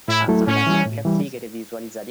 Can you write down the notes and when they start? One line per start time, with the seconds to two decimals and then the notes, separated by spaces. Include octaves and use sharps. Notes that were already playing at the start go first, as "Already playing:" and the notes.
0.08 A2 E4
0.28 F#3 A3 E4 A4
0.47 A2 C#4
0.67 E3 G3
0.86 A2
1.05 E3 G3